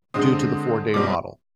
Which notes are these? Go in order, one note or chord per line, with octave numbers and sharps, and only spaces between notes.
D3 G#3 C4 D#6
B2 G3 C4 D6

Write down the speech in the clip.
due to the four day model.